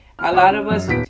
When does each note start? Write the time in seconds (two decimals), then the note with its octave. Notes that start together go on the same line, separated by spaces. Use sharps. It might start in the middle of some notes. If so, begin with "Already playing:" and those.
0.19 F6
0.32 C#2 C#5 D6
0.50 C#4
0.70 F#2
0.88 D#1 A#2 B3 B6 D7